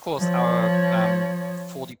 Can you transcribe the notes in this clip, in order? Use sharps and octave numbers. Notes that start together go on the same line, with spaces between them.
F3 C#5